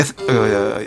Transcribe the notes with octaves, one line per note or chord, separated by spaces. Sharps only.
G3 F5
E2